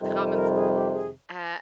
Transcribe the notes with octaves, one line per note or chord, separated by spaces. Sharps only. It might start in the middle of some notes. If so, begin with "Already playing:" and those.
Already playing: F2 C3 D#3 G3
A#4
G#4
G4
G#4